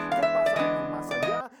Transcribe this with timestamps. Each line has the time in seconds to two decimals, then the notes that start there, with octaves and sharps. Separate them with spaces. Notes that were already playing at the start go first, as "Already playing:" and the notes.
Already playing: E3 G#3 B3 D4
0.12 F5
0.22 E5
0.46 D5
0.56 E3 G#3 B3 D4 D#5
1.11 D5
1.22 E3 G#3 B3 D#5